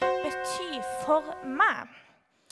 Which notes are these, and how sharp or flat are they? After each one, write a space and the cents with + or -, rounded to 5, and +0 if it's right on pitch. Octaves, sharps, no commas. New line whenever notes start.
F#4 +0 C5 +0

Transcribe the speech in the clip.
betyr for meg.